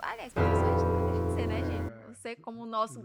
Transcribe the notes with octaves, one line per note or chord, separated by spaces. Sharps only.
D#1 F2 B3 E4 G4 F6